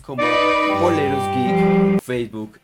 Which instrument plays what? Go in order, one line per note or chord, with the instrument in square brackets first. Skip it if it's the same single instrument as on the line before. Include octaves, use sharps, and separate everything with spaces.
[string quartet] D#4 B4 [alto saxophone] D5
[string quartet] G2 [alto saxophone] G4
[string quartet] F3 [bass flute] G3